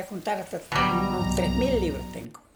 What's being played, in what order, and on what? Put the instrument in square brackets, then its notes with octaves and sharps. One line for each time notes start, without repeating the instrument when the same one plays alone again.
[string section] B1 A#5 [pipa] B2 G3 [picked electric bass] D3
[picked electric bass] C2 F2 G#2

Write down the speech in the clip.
a juntar hasta unos 3.000 libros tengo.